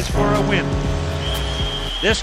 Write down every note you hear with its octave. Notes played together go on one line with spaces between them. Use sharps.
G1 F#2 C#3